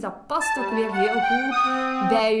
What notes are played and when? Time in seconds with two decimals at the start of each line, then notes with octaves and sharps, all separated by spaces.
0.41 A5
0.55 G3
0.69 A3
0.93 F#5
1.23 G5
1.52 D#6
1.65 C4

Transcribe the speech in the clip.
dat past ook weer heel goed bij